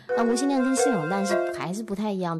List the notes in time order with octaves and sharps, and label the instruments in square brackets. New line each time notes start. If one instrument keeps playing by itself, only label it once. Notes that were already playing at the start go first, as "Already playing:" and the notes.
[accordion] G#3 F#4 [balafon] B4
[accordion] C5 F5
[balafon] A#4 B4 F#5
F4 D#5 E5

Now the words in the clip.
那无性恋跟性冷淡是还是不太一样。